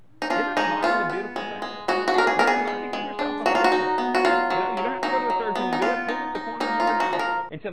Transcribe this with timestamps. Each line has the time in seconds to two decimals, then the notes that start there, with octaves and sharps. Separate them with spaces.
0.22 D#4
0.30 D4 F4
0.57 G#3 D#4
0.83 B3 F4
1.10 B3
1.36 G#3
1.62 G#3
1.88 G#3 F#4
2.08 F#4
2.14 D4 A#4
2.27 G#4
2.39 B3 A#4
2.47 G#4
2.67 G#3
2.93 G#3
3.19 D4
3.46 F#3 F#4
3.55 F4
3.64 F#4
3.72 D#4
3.98 B3
4.15 F#4
4.25 F#3 F4
4.50 F#3
4.77 F#3
5.03 F#3 D#4
5.30 F#3
5.55 B3
5.73 D#4
5.82 B3 F4
6.08 D#4
6.35 D#4
6.60 A#3 D#4
6.80 F4
6.87 D#4
7.00 F#4
7.13 F3
7.19 A#4